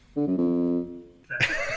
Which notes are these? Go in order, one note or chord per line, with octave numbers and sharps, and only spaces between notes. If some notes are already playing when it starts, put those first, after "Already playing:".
D3
F#2
F2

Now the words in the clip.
Okay.